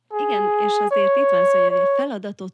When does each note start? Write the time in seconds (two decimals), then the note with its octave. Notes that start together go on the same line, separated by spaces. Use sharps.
0.13 G#4
0.91 C#5
1.70 C#5